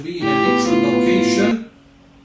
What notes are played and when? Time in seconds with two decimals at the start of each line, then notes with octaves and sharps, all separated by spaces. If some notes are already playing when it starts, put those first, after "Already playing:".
0.22 A2 G4
0.45 B3
0.70 A2 F4
0.93 B3
1.17 A2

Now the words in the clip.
be in a literal location